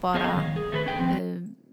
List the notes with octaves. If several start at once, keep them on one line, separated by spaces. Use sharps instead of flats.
B3 G#4 C#5 D#5 F5
D#3 G3
G#4
A3 A4 B4
C#4 G#4 G5
F3 C4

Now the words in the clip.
bara eh,